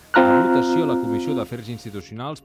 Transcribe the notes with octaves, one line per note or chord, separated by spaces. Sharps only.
C4 F4 A#5 F6 F#6